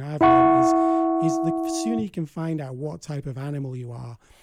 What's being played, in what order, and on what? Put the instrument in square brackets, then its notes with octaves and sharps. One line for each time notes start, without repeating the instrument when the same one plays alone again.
[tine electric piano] E4 E5 F#5 C#6